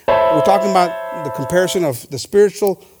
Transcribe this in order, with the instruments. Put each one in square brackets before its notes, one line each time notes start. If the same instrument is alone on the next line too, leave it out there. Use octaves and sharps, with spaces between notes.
[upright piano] C5 C#5 E5 A5 B5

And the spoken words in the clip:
we're talking about the comparison of the spiritual